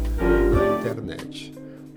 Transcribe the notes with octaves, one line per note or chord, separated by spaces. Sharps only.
D3 F3 C#4 G4 A#4
A3 C#4 G4 D5